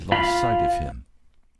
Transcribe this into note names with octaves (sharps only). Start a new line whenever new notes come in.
F4 F5 B5